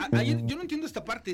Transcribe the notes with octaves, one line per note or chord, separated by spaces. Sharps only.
A#2